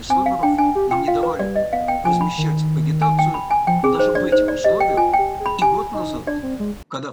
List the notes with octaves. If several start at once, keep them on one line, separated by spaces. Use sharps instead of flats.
C4 G#5
F5
D4 G5
D4 G#5
G4
F4 G5
F4 F5
B4
G3 D5
D#5
B3 F5
G5
F3 G#5
B5
D#3
G#5
G5
B5
G#5
F3 G5
C4 G#4
D#4 C5
D4 D5
D#4 C5
D5
G4 D#5
G5
G4
F4 G#5
G4 G5
G#4
B5
G4 G#5
D#4
D4 D5
C4
G#3